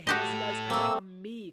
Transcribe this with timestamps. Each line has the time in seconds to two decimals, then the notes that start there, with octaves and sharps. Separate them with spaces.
0.07 A2 F#4 G4 A4 D#5
0.70 A3 A#3 C4 E6